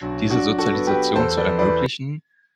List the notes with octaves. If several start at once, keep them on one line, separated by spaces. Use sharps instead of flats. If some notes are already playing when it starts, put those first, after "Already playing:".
Already playing: B1 F#3 D4 F#4
F#3 D4 F#4
F#4 A4
B3
G4 B4
E2 A4 C5
B4 D5
E3 B4 D5